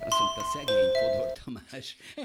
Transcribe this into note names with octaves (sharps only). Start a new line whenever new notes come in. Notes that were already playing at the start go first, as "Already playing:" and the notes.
Already playing: E5
C6
C6
C5
E5